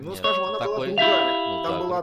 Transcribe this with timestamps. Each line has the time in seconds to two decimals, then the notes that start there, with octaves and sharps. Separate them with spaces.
0.24 C#5
0.98 E4 G4 E5 F5